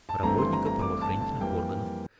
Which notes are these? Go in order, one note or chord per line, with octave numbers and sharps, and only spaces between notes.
A5
G1 G2 E3 A3 C4 A#5
C6
A#5
A#5
D6
A5
A5
F2 E3 G3 A#3 G5